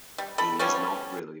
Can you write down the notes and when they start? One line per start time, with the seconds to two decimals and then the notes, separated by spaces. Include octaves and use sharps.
0.18 G3
0.38 A4 B5
0.59 F3 G3 B3 C#4